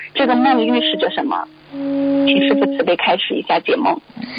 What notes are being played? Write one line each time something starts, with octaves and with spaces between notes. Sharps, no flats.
D#4
C#4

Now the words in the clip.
这个梦预示着什么？请师傅慈悲开始一下解梦。